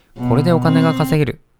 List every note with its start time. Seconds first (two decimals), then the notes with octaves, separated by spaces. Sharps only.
0.17 B2
0.64 C4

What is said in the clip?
これでお金が稼げる